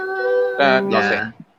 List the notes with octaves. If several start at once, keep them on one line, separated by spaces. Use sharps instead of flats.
B4
G3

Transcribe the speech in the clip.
Ah, no Ya. sé.